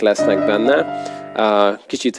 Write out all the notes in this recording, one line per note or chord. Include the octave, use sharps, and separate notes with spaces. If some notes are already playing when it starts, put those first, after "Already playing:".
G2 D3 G3 D#5
E5
D#5
F5
F5